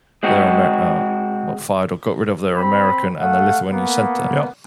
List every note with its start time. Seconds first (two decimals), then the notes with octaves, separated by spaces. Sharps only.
0.23 G#3 C4 F#4
2.56 C4 B5
3.17 A3 F5 F#5
3.69 A#3 B3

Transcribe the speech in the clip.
their Amer- uh, well, fired or got rid of their American and the Lithuanian center. Yeah.